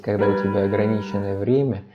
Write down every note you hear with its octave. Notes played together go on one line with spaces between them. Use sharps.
G3 A#4 B4 G#6